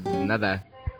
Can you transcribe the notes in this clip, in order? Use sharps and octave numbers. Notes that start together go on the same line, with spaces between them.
B3 C#4 G4